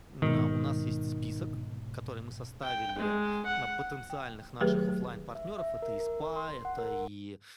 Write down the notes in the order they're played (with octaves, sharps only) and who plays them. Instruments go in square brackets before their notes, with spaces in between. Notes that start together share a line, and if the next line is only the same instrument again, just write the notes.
[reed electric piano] G#2 B2 [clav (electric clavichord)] D#3
[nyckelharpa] G5
G#3
F#5
[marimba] G5
D#3 F#3 A3 G4 G#4 B4
[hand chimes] E5
E5
A#4
A#4
C6
F#5
A#4